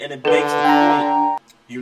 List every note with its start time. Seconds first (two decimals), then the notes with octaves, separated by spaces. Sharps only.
0.25 D3 A4 B4
0.65 D4 G5 A#5